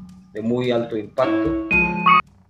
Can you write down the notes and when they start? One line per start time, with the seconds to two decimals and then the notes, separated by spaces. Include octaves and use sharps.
1.23 E4 C#5 E5
1.71 F3 G#3 D#7
2.06 C#6 D#6 C#7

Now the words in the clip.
de muy alto impacto.